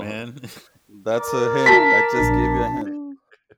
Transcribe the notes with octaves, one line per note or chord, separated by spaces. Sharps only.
A#4 D5
A5 B6
A#1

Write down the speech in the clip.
man. That's a hint. I just gave you a hint.